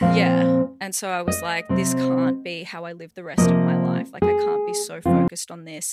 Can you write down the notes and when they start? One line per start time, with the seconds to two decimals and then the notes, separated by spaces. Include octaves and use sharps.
0.01 A#2 F3 G#3 C4 F5
1.28 D#5
1.69 C3 F#3 C4
3.37 C3 F3 A#3 D#5
4.22 G#4
5.05 C#3 F3 G#3 C4 F4